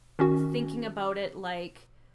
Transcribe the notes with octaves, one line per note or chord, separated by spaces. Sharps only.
D#3 C#4 F#4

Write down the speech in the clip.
thinking about it like